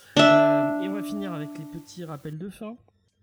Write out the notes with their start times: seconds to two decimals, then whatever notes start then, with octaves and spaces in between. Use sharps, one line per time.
0.17 D4 E5